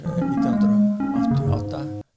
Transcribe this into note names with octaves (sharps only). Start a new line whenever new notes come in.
F3
C#4
A#3
G#3
C#4
A#3
C#3
G#2